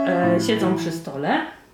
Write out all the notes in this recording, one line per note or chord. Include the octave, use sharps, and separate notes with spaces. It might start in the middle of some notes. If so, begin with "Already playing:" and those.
Already playing: C#4 E5
A2
E3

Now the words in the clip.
e, siedzą przy stole,